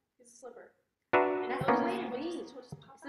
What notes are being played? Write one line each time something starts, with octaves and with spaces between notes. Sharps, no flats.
D4 F#4 B4 E5 A#5
A#3 B3 C#4